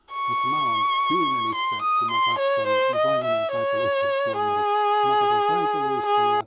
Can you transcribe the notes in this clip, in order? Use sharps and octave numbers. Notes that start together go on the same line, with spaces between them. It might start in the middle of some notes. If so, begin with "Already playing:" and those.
C#6
C6
D#6
C6
C#5
C5
D#5
E5
C#5
G#4
G#4